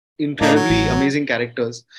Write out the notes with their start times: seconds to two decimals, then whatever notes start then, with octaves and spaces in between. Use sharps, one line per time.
0.41 A2 A#3 D4 D#4
0.55 F#3
0.70 A1